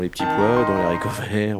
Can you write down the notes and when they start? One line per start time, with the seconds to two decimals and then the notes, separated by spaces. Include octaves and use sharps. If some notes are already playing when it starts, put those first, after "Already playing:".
0.19 D#3 A5
0.38 A#5
0.56 D#4 C6
0.76 A#5
0.94 D#4 C6